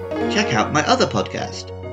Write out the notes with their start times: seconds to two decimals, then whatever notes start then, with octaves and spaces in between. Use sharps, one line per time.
0.11 D#4
0.16 G#4
0.21 A#3
0.26 F4